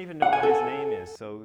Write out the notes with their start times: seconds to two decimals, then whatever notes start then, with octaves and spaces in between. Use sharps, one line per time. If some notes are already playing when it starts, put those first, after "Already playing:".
0.22 F#5
0.33 G#5
0.43 A4